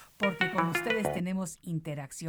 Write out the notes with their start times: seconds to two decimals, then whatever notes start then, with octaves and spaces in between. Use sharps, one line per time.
0.23 A#4
0.41 F#4
0.58 E3
0.75 F4
0.90 B4
1.05 D2